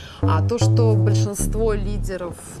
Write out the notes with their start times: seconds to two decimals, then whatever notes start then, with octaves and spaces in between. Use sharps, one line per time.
0.23 G2
0.61 A2
1.39 D1